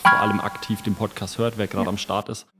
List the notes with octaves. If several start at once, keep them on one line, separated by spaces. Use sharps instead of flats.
G5 B5 C#6 F6 G#6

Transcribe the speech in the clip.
vor allem aktiv den Podcast hört, wer gerade am Start ist.